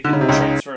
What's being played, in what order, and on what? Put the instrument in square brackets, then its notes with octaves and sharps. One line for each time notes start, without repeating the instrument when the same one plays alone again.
[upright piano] D3 [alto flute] D#4
[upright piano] C#3
C3
C#2 C#3